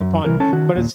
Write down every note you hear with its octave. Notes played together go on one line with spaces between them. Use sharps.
F#2
C2 A#2 E3 A#4
C#4 A4 A5
D#3 F#4
D#2 A#2